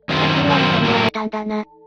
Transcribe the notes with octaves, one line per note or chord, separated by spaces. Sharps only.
F#2 D#3 F#3 C4 F4
F#2 D#3 F#3 C4 F4
A2 F#3 A#3